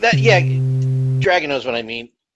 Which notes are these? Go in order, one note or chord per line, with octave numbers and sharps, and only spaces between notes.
C3